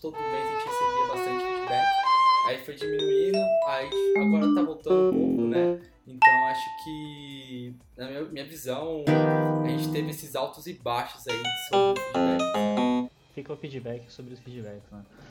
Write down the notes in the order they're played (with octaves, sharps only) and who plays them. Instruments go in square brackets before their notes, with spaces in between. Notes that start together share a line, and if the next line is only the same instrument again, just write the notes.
[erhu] A4
B4
F#4
G5
C6
[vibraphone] G#4
G4
E5
B5
G4
G#3
D4
[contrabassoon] F#3
F1
A#2
F3
[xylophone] A5 A#6
[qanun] D#3 F3 B3 G4
[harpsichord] A#4
F#5
G3
C5
F2
D#5
G#2
B2